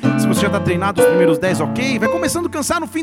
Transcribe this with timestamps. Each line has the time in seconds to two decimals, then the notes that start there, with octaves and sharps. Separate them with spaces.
0.03 C3 A3 D4 C#5 D5
0.36 F#2 E3 C5
0.97 B3 C#4 D4 A#4 B4 F5
1.46 A2 C#3
2.04 C5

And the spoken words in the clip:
se você já está treinado os primeiros 10, ok, vai começando a cansar no fim